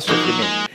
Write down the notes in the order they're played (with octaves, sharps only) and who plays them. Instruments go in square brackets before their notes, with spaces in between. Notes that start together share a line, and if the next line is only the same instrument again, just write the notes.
[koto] F3 A#3 D#4 F#4 [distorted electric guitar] G#3
[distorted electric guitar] F#3
G#3